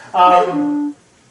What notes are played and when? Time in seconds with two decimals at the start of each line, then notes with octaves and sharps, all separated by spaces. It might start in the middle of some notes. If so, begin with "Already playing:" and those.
0.26 D#4
0.33 C5
0.39 A4
0.46 F#4
0.52 D4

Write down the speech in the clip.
Um,